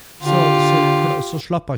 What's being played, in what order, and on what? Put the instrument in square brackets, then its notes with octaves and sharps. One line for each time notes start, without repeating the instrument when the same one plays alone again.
[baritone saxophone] D3 [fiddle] F4 G4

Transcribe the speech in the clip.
så, så, så slapper